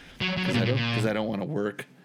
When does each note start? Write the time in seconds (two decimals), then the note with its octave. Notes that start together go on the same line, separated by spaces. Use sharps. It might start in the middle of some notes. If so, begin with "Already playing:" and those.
0.21 F#3
0.37 F#3
0.53 A#2
0.65 A#2
0.76 A#2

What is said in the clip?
because I because I don't want to work.